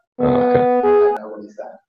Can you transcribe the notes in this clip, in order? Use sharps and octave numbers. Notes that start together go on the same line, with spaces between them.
B3
G#4